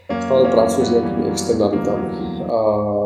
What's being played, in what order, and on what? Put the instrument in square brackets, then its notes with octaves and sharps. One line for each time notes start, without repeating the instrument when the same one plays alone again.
[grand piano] F#2 A#3 C#4
E3
A#3 C#4
F#2
F#2 G3 B3
F#2 E3 G3
F#2 F#3
E2 E3 G3
D3 F#3 A#3
D3 F#3
E2 F#3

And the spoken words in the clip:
stále pracuje s nejakými externalitami. A